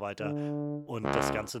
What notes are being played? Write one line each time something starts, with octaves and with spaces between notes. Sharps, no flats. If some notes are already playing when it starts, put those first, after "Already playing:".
D3
C#2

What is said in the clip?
weiter. Und das Ganze